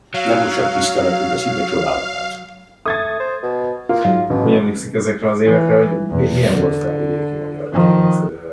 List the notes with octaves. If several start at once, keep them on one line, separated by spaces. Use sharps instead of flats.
F#3 F5
A3 D#6 G#6 A6
C5
B2
A#3 F4
G#2 F#3 F4
A1 B2
E3
E2
D3
D#3 F3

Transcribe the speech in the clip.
nem hogy csak tiszteletét, de szinte csodálatát hogy emlékszik ezekre az évekre, hogy milyen volt felvidéki magyarként,